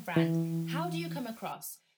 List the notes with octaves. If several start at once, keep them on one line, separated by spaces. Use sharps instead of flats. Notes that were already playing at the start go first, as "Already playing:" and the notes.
E3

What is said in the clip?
brand. How do you come across?